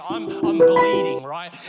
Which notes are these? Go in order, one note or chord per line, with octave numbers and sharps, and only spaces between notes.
E4
G4
E4
B4
E4 B5
G4